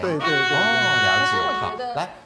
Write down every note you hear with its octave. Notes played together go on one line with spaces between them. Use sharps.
F#4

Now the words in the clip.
对对对。哦，了解。好，来